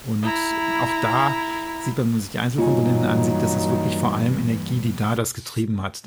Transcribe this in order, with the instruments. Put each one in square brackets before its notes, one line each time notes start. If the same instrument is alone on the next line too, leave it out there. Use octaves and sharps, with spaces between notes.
[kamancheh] E4 A#5
[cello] G2 E3 [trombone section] F#3 D#4 [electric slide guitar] A#3 C#5 G#5 [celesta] F4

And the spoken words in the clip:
Und auch da sieht man, wenn man sich die Einzelkomponenten ansieht, das ist wirklich vor allem Energie, die da das getrieben hat.